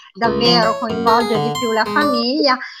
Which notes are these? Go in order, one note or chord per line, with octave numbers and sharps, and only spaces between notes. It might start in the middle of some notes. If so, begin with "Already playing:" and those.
C#2
F3
C#5
F#2
A#4
G#4
D3
C6
G#3
D5